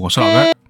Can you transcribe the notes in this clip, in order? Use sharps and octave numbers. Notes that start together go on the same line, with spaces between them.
E4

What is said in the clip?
我是老根儿，